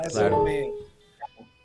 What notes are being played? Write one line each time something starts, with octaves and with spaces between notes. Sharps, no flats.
G#4
D5
A4
A5
G#4